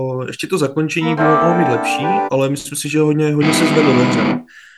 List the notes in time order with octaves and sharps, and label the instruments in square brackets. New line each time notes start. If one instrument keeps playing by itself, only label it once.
[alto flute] A#3 [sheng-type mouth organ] A#5 B5 E6
[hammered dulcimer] D3 A#3 C4 [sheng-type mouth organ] E4 A4 [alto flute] E5
[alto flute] G5
G5
[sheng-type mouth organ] D4 G4 B4 [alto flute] G5
[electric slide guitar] D#3 G3 G#3 B3 D#4 E4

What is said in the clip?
ještě to zakončení by mohlo mít lepší, ale myslím si, že hodně, hodně se zvedl ve hře, no.